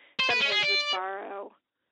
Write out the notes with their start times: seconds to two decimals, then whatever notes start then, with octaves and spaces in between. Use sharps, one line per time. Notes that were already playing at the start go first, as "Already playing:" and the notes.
0.20 C5
0.31 B4
0.41 C#4
0.52 G#4
0.63 D5